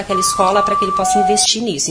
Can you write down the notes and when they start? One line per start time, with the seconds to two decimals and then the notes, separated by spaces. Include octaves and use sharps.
0.10 D6
1.00 F#5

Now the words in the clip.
aquela escola, para que ele possa investir nisso.